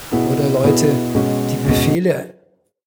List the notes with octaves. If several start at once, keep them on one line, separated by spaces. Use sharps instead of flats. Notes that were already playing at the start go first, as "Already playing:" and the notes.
B2 B3 E4 G#4
B2 B3 E4 G#4
B2 G#3 C#4
B2 G#3 C#4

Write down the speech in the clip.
oder Leute, die Befehle